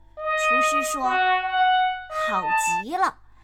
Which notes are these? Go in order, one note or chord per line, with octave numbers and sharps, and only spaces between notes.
D#5
F#4
F#5
D#5
A5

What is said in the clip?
厨师说：“好极了。”